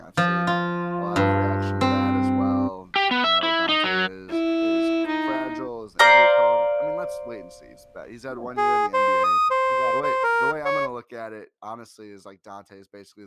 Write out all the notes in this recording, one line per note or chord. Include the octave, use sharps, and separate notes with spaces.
F3
F4
G2
C4
G4
B3
E5
E4
D#4
F#3
E4
D#4
C5 D5 F5 A#5
G#4
C5
D#6
C5
C5
A#4
C#5